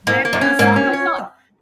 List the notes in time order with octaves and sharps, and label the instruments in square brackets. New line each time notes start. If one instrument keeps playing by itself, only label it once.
[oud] G#2 [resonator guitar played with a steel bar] A#3
[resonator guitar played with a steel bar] A#3
[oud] F#2
[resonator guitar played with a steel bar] C#4
[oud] G#2 [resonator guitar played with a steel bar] A#3
[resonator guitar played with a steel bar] C#4
C#5